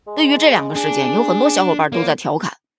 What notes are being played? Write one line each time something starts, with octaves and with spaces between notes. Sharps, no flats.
G#3
D4 G#4
F#2 A#3